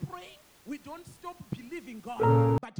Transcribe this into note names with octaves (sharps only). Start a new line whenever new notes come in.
A#2 C#3 A4 A#4 A#5